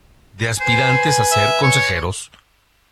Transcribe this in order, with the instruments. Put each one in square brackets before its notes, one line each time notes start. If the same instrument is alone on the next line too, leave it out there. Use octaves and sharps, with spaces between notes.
[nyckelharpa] B4 G#5 [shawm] C5
[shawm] E5
C#5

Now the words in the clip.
de aspirantes a ser consejeros